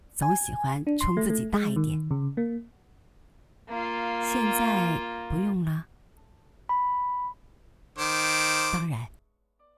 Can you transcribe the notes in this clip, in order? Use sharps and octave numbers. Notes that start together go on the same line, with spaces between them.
G#5
D4
C6
A3
A3
G#3
D#3
C#3
A#3
A#3 F4
B5
D#3 C5 D6